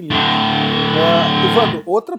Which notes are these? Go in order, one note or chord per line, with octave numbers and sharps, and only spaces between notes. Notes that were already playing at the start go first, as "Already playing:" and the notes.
A2 D3